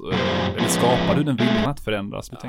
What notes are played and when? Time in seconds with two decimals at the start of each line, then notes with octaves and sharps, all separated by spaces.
0.12 F#2 A#2 G3 F4 C5
0.60 F3 G#3 B3 C#4
1.40 G#3 A3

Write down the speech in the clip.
Eh, eller skapar du den viljan att förändras?